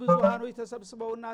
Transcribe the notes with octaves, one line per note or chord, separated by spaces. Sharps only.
F3
G3